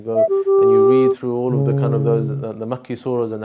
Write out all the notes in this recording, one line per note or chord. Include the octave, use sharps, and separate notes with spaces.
E5
G4
G4
C#3